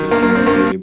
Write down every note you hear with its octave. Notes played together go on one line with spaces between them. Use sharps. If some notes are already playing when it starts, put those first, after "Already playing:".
Already playing: D#3
G2 A#3
A#3
G2
C4
G2 A#3